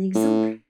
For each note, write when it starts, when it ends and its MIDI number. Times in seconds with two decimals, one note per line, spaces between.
0.15 0.49 45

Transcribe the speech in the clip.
exemple.